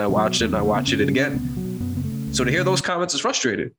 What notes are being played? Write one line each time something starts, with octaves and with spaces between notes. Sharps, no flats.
B2 E3
F#3
B2
E2 A3
C#3 F#3
A3
C#3 B3
F#2 C#4
C#3
C#3
C#2 B3
B2
F#3
B2
F#2 B3
C#3 B3
A3
C#3
C#2
C#3
C#3